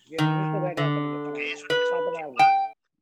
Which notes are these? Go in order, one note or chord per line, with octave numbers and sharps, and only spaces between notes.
D#3
D3
B4
G5